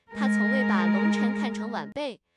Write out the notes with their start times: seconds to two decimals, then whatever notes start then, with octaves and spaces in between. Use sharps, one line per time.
0.12 G#3 A#4